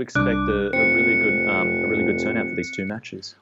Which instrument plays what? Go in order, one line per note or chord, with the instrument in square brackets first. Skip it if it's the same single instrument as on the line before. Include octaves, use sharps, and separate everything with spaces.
[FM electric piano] C2 D4 D6 [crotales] F#6
[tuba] F1 [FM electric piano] C4 [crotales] C#7